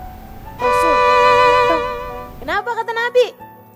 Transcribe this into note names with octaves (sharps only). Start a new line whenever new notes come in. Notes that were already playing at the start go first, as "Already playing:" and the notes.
B4 D5